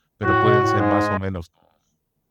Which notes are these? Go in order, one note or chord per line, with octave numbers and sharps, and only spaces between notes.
A2 F#4
B2
A2
G#2 G#3